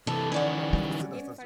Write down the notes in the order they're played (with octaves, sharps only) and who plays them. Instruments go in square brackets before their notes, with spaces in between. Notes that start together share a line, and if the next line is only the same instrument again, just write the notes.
[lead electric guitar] C3 E3 [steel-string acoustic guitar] A4
[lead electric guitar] D#3 E3 [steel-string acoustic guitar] C#4 D5 F#5
[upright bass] G3